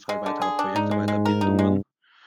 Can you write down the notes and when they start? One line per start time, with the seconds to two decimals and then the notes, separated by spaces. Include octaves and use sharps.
0.09 G#3
0.26 D3
0.42 G#4
0.59 D4
0.75 G#2 D#4
0.91 G#3
1.08 G#3
1.25 A#4
1.41 G2 D#4
1.59 G#3